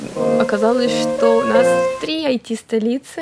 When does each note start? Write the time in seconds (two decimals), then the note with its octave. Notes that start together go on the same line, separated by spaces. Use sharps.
0.13 D#3 A#3 D#4 C5
0.48 C5
0.83 D#3 A#3 D#4
1.18 C#5
1.53 A#2 F3 C4 C5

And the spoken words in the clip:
оказалось, что у нас три IT-столицы.